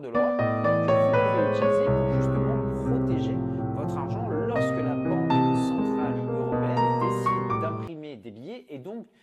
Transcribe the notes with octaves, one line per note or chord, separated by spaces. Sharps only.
B3 D5
A2 D#5
E3 D5
A2 C#5
A2 B4
G#3 C5
G#3 C#5
C2
C3
G#3
C2
C3
A2
F3
A2
F3
A2
A#3
C3 D#5
C3
E3
C3 A5
C3
G#3
B2
A#3
B2
A#3 A#5
G3 C6
G3 C#6
A2 D6